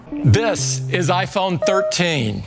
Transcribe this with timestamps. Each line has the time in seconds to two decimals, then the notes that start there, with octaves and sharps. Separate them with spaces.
0.12 D4
0.59 C3
1.62 D#5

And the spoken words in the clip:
This is iPhone 13。